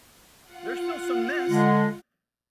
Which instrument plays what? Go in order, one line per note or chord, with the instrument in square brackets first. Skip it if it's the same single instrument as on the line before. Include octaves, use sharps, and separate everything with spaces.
[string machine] F4 F#5
[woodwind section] D3 G#3